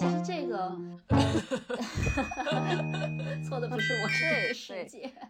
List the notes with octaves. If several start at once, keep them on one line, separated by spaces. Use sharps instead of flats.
F3 F4
F#2 A#2 C#3 A3 C#4
D#7
D#2
G6 B6 G7
A#6 C#7 D7